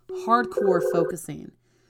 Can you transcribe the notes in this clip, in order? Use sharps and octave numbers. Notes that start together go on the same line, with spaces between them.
F#4
F#4 G#4 B4 C5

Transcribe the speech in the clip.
hardcore focusing